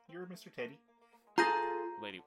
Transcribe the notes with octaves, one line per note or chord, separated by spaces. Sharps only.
F4 G#4 A4 A#5 G6 A#6